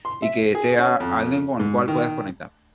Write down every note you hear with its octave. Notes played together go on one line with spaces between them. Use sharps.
C6
E5
G#4
C#4
F2
G#2
D#3